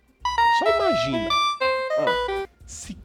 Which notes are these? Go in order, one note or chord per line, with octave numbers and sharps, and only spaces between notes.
B5
A#5
E5
E5
E4
D6
C5
D#5
B4
G4